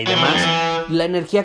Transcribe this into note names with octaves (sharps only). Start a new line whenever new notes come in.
F#3
E3
D#3
F2
E3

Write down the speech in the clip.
y demás, la energía